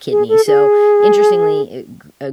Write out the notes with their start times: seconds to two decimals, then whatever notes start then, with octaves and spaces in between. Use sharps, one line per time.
0.11 G#4
0.29 A4
0.47 G#4